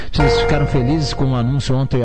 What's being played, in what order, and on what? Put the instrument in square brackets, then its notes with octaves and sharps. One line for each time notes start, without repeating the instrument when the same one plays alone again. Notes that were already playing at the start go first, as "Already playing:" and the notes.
[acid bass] F#1 [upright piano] A#4 F5